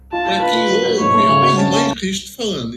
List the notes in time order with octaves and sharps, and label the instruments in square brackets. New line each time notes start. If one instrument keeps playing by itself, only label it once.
[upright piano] F4 [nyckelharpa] A5
[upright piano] F4
[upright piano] F4 [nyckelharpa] B4
[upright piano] F4
F#3
F#3
[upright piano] G#2 [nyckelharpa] C#5
[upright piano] A3
C#3
F#4
[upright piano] C#4 [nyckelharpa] A5
[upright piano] C#4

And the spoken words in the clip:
para quem ouve, é uma irmã em Cristo falando.